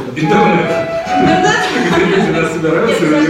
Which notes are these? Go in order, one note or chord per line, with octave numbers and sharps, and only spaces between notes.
G#5
E5
F#5
A4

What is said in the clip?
Интернет. Интернет? Люди всегда собираются